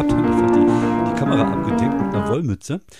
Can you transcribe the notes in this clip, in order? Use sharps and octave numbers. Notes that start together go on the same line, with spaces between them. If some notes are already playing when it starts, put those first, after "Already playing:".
Already playing: D4
A#2
A#3
F3
D4
A#2
A#3
E3
A#3
C#3
G3
E3
A#3
C#3
G3
G#3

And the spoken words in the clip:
Habe dann einfach die, die Kamera abgedeckt mit einer Wollmütze,